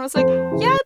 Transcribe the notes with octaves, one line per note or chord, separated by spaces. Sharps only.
F2 C5
C#3 E3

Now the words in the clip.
I was like, yeah, I'd